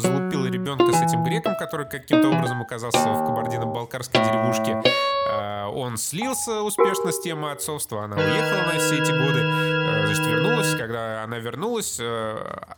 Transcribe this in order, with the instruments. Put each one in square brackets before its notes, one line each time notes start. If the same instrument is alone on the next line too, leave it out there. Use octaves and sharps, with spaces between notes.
[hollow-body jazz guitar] F#3
F4
E3
E5
D#4
E3
G5
[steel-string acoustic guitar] D#2
A2
C#5
[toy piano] G#5
F#4 G4 A#4 G#5
[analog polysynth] D#3 B4 F6 G#6 E7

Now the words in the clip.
залупила ребенка с этим греком, который каким-то образом оказался в кабардино-балкарской деревушке. Э, он слился успешно с темы отцовства, она уехала на все эти годы, значит, вернулась. Когда она вернулась,